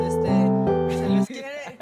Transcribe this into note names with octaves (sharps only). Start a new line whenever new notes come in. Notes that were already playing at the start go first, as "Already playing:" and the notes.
Already playing: E2 A4
C3 G3
E2 G4
C3 G3